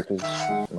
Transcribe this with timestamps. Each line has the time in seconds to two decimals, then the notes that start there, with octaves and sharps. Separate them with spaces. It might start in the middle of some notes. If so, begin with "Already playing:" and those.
0.22 D#3 E5
0.40 F#5
0.49 G#3 D#4